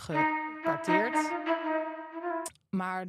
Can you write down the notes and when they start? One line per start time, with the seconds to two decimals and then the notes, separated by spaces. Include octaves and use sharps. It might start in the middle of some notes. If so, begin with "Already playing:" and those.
0.13 D#4
0.63 E4
0.87 D#4
1.12 D#4
1.29 F4
1.46 E4
1.62 D#4
2.12 E4
2.21 F4
2.30 E4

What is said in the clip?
gekarteerd. Maar